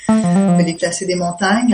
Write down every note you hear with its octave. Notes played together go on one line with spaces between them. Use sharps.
A3
F3
G3
F3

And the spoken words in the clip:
peut déplacer des montagnes.